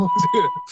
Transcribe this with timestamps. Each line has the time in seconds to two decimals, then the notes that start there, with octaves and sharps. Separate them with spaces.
0.05 B5